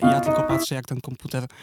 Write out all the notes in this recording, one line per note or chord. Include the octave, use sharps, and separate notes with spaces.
B2 F4 F5
D#4 D#5
E4 E5